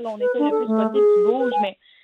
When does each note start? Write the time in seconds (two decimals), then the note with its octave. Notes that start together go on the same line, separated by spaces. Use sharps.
0.20 B4
0.39 D4
0.51 A4
0.67 A3
0.94 G#4
1.39 B4
1.53 G#5